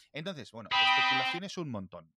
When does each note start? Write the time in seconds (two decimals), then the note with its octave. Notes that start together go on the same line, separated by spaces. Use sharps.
0.72 C4 G5 B5 D#6